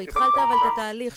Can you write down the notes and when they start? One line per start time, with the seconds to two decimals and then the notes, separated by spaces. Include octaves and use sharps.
0.16 D6
0.38 A#5
0.53 B5